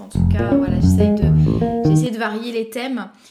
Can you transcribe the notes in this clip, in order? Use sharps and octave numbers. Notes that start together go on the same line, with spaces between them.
F1
A#2
C#4
E1
F#2
G#3
D#2
A1
A#3
D#3